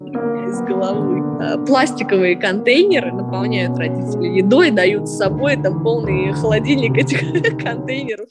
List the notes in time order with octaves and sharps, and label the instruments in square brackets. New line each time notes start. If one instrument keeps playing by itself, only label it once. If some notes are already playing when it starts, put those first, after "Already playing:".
Already playing: [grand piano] D3 F#3
A#3
B3
D3
D3
B3
F#3
A#3
B2
B2
C#4
G#3
G#3
D#3
D2
E3
D2
D2
C3
D#3
F#3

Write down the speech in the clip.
у меня из головы. А, пластиковые контейнеры наполняют родители едой, дают с собой там полный холодильник этих контейнеров,